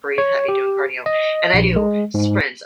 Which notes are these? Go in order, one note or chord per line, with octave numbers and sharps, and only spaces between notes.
C#5
G4
D#5
A#1
G#3
G#2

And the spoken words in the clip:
breathe heavy doing cardio, and I do sprints